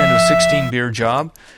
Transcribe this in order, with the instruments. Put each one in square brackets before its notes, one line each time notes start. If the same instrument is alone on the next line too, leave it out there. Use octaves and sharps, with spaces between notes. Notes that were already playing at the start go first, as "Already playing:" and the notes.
Already playing: [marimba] F3 [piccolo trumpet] E5